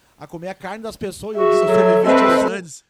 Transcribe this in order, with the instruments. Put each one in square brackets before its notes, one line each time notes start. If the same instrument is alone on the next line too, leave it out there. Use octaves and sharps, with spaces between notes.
[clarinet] F#4 [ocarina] G#4 [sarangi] E5
[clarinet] F#3 [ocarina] A4
[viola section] C4 B4 [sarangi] A4 [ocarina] D#5 [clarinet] E5